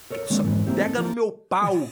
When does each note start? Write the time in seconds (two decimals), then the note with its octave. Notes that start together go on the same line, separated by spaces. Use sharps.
0.10 A4 A#4 C#5
0.30 D#3 G#3 A#3 C4 D4
0.43 F2 G#2 E3
0.67 A#3 C4 E4 G4
0.81 D#4 A4
0.97 F3 F4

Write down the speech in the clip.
só pega no meu pau,